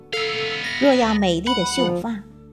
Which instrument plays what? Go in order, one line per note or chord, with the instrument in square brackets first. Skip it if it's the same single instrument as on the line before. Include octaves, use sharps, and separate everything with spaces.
[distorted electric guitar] B3 F5 [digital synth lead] A4
[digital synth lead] A#6
[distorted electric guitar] F#5 [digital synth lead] B5
[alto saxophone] F3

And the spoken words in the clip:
若要美丽的秀发，